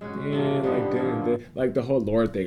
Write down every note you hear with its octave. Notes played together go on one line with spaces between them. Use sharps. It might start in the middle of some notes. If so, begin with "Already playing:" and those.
G#3 C#4 F#4
C3 F3 A#3
D3 G3 B3 D#4
A#2 F3 A#3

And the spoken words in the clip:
eh, like didn't the, like the whole Lorde thing.